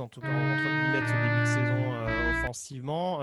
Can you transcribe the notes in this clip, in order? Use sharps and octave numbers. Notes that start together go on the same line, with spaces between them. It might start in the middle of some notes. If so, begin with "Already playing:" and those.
C#3 D#4
D3
A#2 D4
A#1 E4